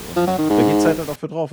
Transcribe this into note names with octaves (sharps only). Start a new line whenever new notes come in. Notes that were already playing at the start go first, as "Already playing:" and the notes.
F3
F#3
D#3
G#2